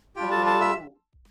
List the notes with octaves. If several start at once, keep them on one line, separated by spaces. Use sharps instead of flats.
G3 D4 F4 G4 G5
A4 A5
A4 A5
E5 E6